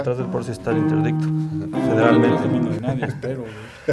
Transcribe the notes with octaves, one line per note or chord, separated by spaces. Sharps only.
F#2
D#3
C2 C3 E4
B3 D4 D#4 G4 A#4
D#2 G#2 E3 F3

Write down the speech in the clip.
Atrás del Porci está el interdicto. Atrás Generalmente. de mí no hay nadie, espero.